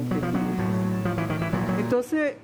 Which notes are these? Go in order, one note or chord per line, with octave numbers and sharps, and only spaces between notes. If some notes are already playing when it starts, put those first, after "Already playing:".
Already playing: B2
F#3
F3
F#3
A2
F3
E3
D#3
E3
A#2 F#3
F#3